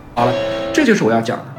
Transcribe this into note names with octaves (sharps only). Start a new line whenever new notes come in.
C4 E4 C#5